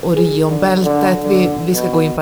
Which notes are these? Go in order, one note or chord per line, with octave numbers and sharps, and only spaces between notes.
G#4
D3
D3
D3
B2